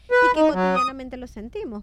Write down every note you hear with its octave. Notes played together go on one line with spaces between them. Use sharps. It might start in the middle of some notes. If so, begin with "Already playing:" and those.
B4
D#4
F#3
D#6